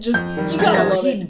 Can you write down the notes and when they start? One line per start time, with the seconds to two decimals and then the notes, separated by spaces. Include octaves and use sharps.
0.14 F2 G6
0.37 D#3 G3
0.59 F2 G#6
0.74 A#6